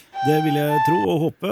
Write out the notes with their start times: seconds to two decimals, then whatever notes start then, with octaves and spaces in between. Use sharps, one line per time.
0.15 G5
0.69 A5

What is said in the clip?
Det vil jeg tro og håpe.